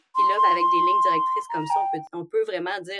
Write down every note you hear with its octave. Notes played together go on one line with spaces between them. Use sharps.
C6
C6
C6
A#5
G5